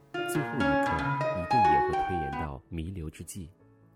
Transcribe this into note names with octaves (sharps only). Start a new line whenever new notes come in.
F4
A#2
C#4
B2
C#3
D#5
G#5
F#4
G5
B3